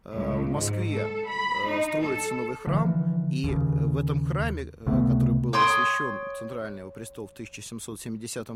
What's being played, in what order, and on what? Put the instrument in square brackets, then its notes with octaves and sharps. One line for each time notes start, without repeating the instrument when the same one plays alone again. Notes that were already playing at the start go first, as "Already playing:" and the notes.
[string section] C#2
G#2
A4
B5
D#4
A4
[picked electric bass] D3 E3 F3
D#2 C#3
C#2 C3 A3 B3
[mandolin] C#5 G5 C6 D#6